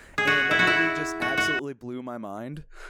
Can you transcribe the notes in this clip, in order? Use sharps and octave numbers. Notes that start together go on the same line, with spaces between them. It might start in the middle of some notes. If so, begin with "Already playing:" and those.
G#4
F#4
E4
F#4
E4
F#4
F#4